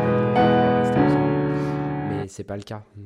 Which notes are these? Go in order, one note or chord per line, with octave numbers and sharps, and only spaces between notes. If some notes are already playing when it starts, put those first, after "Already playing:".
Already playing: E2 B2 G#3 B3 G#5
E2 B2 G#3 B3 F#5
D2 D3 F#3 C#4